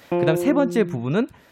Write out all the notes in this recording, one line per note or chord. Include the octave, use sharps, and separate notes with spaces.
F3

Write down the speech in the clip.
그 다음 세 번째 부부는